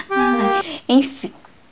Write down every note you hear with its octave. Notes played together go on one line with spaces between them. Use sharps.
G4 G5
G#5
G5
A#3
G5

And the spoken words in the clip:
Enfim,